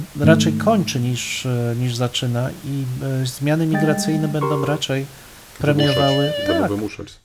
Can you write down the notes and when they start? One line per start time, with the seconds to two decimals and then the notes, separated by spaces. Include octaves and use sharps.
0.23 G#2 D#3 A3
3.73 G3 G#3 D#5 G5 A6
4.41 G4 A#4 C6 C#6
5.80 D5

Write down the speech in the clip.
raczej kończy niż, e, niż zaczyna i zmiany migracyjne będą raczej premiowały i tak, będą wymuszać.